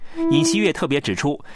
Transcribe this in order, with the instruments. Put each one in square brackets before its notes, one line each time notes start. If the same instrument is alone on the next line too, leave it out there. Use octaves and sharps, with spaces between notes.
[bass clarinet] E4